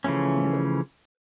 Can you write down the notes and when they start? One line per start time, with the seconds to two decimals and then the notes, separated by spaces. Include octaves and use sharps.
0.04 C#3 E3 F3 A3 C#4